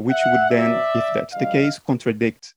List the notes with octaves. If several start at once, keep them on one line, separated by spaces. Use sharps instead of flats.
E5 F#5
B2 F#3 D5 E5
C#3 E3 G3 D#5 F5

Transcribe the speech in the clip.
which would then, if that's the case, contradict